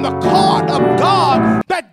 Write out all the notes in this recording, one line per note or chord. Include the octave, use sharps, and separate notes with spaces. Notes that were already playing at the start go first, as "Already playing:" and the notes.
Already playing: F#2 C#3 F#3 A4
G1 G2 E3 A3 D4 F#4
B1 B2 G3 D4 F#4
A1 A2 F#3 E4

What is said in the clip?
the card of God that